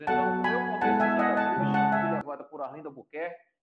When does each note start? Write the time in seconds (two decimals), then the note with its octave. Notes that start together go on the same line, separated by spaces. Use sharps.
0.07 F#3 B3 F#4 A4 F#5 A5
0.44 G#5 B5
0.81 G#3 B3 E4 A4 F#5 A5
1.00 E5 G#5
1.19 D#5 F#5
1.37 F#5 A5
1.56 C#3 G#3 C#4
1.74 F#5 A5
1.92 E5 G#5